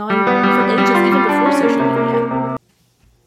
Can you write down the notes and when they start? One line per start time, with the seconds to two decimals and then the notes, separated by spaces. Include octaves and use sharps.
0.10 G3
0.27 B3
0.43 G3
0.61 B3
0.78 G3
0.95 F4
1.12 G3
1.29 D4
1.46 C#4
1.63 A#3
1.80 C3
1.96 A#3
2.13 A#3
2.31 C3